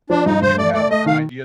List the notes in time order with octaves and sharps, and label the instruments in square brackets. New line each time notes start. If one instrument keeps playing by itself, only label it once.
[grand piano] F3 [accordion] D4
[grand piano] G2 [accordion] D#4
[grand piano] G2 [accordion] C5
[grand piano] A3 [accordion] D5
[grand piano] A3 [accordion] D5
[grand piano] A3 [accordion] D#5
[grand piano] D#3 [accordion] F5